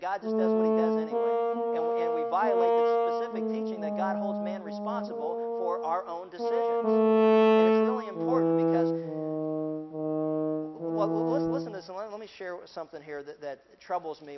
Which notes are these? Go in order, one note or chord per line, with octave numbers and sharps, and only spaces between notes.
A3
A#3
A#3
A#3
A3
G#3
G#3
A#3
A#3
A3
E3
D#3
D#3
E3